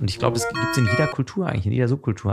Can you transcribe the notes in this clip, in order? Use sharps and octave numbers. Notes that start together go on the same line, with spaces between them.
A#2
A#4 F5
E4 C#6 F6 A#6
F#4 D#5 A#6 D7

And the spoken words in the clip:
Und ich glaube, es gibt es in jeder Kultur eigentlich, in jeder Subkultur.